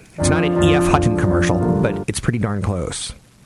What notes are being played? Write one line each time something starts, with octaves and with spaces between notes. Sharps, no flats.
F2 F3 D4
F2 F3 D4
F2 F3 D4
F2 F3 D4
G2 D3 A#3 F4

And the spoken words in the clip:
It's not an E.F. Hutton commercial, but it's pretty darn close.